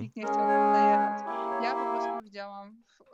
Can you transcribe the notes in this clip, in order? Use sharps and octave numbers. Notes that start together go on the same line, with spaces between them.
G#3 C#4 G#4 A#4
C#5
B4
C#5
A#3 E4 G4
C#5
E5
G#5